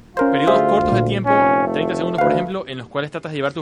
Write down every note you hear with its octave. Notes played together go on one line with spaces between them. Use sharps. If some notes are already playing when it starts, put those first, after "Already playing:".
C#4 F4 A#4 C5
D2 G#4 C5 E5
A#2
F1 C#4
A3
D2 B4 F5